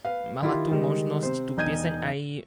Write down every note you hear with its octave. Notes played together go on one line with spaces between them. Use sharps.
B4 F5
D#3 E4 F4 G4
D#3 G3 G#3
C3 C5
E1 D#4 G6 G#6 D#7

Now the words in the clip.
mala tú možnosť tú pieseň aj